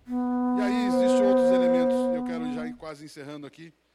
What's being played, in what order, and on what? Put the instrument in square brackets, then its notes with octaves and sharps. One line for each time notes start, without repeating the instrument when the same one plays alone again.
[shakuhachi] B3
[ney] C5